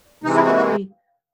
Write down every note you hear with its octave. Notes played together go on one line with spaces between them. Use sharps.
C3 E3 G#3 D#4
E4
F#4
F#4